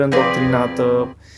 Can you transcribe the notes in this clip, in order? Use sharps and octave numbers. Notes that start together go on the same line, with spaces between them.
C3 F3 C4 G#4 B4 D5